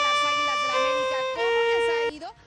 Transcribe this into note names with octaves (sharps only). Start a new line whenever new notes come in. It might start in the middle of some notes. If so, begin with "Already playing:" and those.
Already playing: D5
C5
A#4